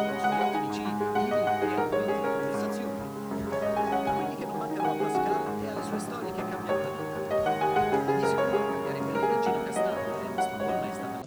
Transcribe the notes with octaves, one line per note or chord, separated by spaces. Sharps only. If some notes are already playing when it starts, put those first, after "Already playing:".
Already playing: C#2 C#3 G#3 D#5 F#5
C#4
C#2 F#5
G#5
G#3 F#5
D#4 G#5
G#2
G#2
G#3
G#3 F#5
G#2 D#5
G#2 F#5
D#4 G#4
A#1 A#4
G#3 C#5
C#4 G#4
C#4 A#4
C#4
G#2
G#2
C#4
C#3
G#3
F#2
G#3
C#5
G#3 D#5
G#3 G#5
G#5
C#4 F#5
C#3 G#5
D#3
F#3
D#3
D#4
G#5
D#3 F#5
D#3 G#4
F#2 F#4
D#3 G#4
G#2
C#4
A#1
A#1
A#1
F#3
A#1
G#2
D#2 C#5
D#2
D#3
D#2
D#2 D#5
D#3 F#5
D#2 G#5
G#3 F#5
C#3 G#4
C#3 G#4
F#2 A#4
G#3 C#5
G#3 G#4
F#2
C#3
F#2
F#2 A#4
G#4
A#3 A#4
F#2 F#5
F#2
F#3 D#5
F#1
C#5
F#3
F#1
F#3 F#5
G#2
C#5
A#1 D#5
F#3
C#4